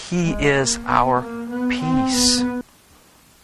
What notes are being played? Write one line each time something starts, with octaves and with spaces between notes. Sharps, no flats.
G#3
A#3
B3
A#3
B3
C4
B3